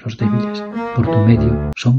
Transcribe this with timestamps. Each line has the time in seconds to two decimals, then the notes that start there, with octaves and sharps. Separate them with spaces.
0.20 G#3
0.74 A#3
1.03 E3
1.34 D2